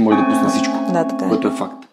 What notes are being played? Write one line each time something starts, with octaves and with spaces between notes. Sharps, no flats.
A3 C4 C#4 G5 G#5 C#6